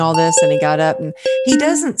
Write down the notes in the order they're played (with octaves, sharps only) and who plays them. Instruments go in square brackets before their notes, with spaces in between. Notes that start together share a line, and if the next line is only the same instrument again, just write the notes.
[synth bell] A5
C5
C5
D4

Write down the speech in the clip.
all this and he got up and he doesn't